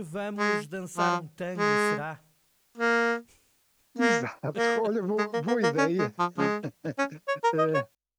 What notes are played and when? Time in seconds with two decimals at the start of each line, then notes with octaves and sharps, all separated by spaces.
0.38 G#3
0.98 F3
1.58 G#3
2.78 A#3
3.98 A#3
4.58 A#3
5.18 G#3
5.34 A#3
5.48 A#3
5.63 A#3
5.78 C#4
5.99 G#3
6.19 F3
6.38 C#3 F3 G#3
6.98 C#4
7.28 C#5
7.44 A#4
7.58 D#5
7.74 C#5